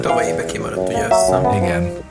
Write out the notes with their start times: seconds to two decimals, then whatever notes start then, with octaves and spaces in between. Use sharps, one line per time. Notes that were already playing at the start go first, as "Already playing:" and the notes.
Already playing: A#1
0.09 E3 F5
0.26 E2
0.42 E2
0.60 F#3
0.77 F#2
0.94 A#3
1.11 F#3 E5
1.28 F#2
1.45 B3
1.61 F3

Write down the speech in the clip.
Tavaly éve kimaradt ugye Assen. Igen.